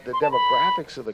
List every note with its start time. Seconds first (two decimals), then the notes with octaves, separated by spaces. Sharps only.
0.13 C6
0.22 A5
0.31 B5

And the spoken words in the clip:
the demographics of the